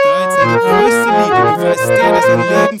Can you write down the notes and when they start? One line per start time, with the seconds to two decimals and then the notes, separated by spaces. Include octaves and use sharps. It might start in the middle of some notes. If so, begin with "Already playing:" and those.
Already playing: C#5
0.16 F#3
0.39 A#2 C5
0.55 A#4
0.62 F#3
0.70 G#4
0.85 A#2 A#4
1.08 F3 G#3 G#4
1.31 A#2 F#4
1.43 G#4
1.54 F3 G#3
1.65 C5
1.77 A#2 C5
1.88 C5
2.00 F3 G#3 A#4
2.12 A#4
2.23 A#2 C5
2.38 C5
2.46 F3 G#3
2.54 C#5